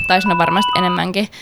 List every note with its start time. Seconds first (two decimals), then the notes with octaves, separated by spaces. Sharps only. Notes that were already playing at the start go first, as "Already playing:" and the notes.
Already playing: E7
0.10 F#6
0.26 B5
0.41 B5
0.57 B5 F#7
0.73 D#6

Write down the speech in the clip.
tai no varmasti enemmänkin,